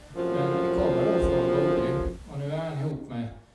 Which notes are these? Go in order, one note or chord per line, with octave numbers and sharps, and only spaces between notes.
F#2 A2 C3 F3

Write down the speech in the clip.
men kommer då från Broby. Och nu är han ihop med,